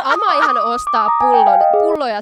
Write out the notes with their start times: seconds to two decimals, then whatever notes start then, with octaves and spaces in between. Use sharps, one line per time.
0.16 D#6
0.29 D6
0.43 D#6
0.87 D6
0.94 D#6
1.08 A#5
1.21 G#5
1.34 G5
1.47 F5
1.61 D#5
1.73 G#4